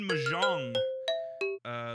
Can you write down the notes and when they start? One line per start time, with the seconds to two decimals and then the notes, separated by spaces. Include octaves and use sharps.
0.10 A#4 G#6
0.26 F6
0.42 C5 F6
0.75 C5
1.08 E5
1.41 G4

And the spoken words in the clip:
Mahjong. Uh,